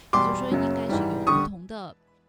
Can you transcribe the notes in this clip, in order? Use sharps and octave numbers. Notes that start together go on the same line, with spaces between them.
E2 B2 G3 C6 D6
F#2 C#3 F#3
G#2 E3 G3
D3 G3 C#6 D#6